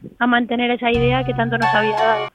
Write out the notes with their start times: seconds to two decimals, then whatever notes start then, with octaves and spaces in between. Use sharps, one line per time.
0.94 C3 B3
1.62 C#5 F#5 A5
1.97 F4 F#4 D5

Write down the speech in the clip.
a, mantener esa idea que tanto nos había dado.